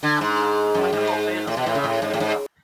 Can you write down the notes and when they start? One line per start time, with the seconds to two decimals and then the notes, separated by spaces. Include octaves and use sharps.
0.03 D3
0.21 G#2
0.74 F#2
0.93 G#2
1.47 A2
1.57 B2
1.66 A2
1.75 C#3
1.84 A2
2.02 G#2
2.13 A2
2.20 G#2